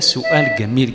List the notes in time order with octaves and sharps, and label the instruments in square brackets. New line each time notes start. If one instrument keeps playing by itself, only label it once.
[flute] E5